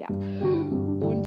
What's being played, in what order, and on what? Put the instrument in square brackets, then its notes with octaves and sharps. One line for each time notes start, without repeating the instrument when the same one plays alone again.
[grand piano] G2
[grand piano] D3 G3 [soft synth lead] F#4
[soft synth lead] E4
D4
[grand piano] G2 [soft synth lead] C4
[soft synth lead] D4
[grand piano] D3 G3 [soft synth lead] E4